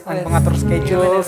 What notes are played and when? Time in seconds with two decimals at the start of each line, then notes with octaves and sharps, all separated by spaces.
0.26 E2 C#3 G#3
0.64 C#2 B2 G#3